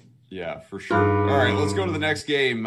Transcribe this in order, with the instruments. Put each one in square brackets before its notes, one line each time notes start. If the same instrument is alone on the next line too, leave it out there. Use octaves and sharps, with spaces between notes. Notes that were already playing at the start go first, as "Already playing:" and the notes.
[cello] G2 [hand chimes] D#4 G#4 B5 [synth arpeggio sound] F4 [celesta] F5 F#6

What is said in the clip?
Yeah, for sure. All right, let's go to the next game.